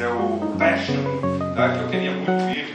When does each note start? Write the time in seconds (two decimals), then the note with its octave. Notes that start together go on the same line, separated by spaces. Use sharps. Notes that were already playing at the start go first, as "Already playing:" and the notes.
Already playing: F#2
0.19 G#3 F#4
0.42 D#4
0.54 F#2
0.61 D#4
0.65 C#4
0.88 C#3 B3
1.06 B4
1.23 F#2 C#5
1.41 D#5
1.58 B2 D#5
1.93 F#3
2.28 F#3 F#5